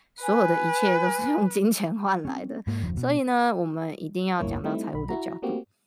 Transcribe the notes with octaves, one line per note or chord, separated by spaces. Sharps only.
B4 G#5
C4 C#4
G#2 A#3
F#1 D#2 F3
B2
A1 D2 G2 A#3 E4 C#5
G3 A3 C4 D#4 E4
B1 B5
E4 F#4 A#5
A3 A#3 C4 F#4 G4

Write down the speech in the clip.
所有的一切都是 用金钱换来的，所以呢，我们一定要讲到财务的角度。